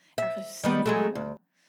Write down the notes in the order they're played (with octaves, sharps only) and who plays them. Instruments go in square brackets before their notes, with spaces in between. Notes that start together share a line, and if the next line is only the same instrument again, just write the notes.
[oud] E5
D#3 G3 B3
F#3 G#3 A3
D2